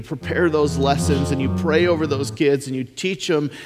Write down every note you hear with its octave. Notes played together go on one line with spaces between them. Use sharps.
F2
E2
F2
F#2
A2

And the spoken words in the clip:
prepare those lessons and you pray over those kids and you teach them